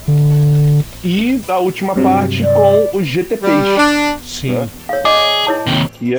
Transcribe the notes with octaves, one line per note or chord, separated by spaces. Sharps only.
D3
G2 C3 F#3
D5
G3
D4
C#5 F5
G#4 D5 D#5 D6
E4 C#5 A5
D#2 C3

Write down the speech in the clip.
e a última parte com os GTPs. Sim. É. Que é...